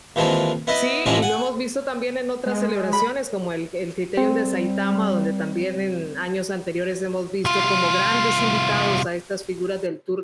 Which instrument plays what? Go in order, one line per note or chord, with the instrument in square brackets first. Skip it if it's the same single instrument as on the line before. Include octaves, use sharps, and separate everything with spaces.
[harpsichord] D#2 E3 F3 G#3 C4
B3 E4 B4 D#5
A1 C3 F3 G#3 E4 A#5
F#5 G#5
[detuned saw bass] G#3
[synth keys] B5
[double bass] G3 [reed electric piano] C4
[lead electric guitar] C2 F4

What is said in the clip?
Sí, y lo hemos visto también en otras celebraciones, como el, el Criterium de Saitama, donde también en años anteriores hemos visto como grandes invitados a estas figuras del Tour